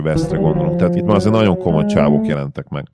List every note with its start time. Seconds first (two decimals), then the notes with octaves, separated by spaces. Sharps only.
0.16 E3
0.23 F3
0.30 F#3
0.37 G3
0.46 F#3
0.56 F3
1.12 F#3
1.70 G#3
1.98 A3